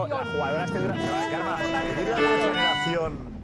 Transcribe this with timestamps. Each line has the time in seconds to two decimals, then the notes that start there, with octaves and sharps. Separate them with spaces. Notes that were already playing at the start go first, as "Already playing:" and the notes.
0.21 A#4
0.93 E4
1.57 E4
2.15 D4 A4
2.54 F#5 B5